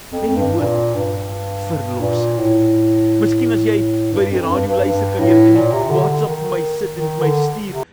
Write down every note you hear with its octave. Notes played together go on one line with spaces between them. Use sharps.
F2
F2
G2
A#2
G2
A#2
A2
G2
F2
G2
G2
G2
A2
A#2
C3
D3
D3
D#3
D#3
D3
C3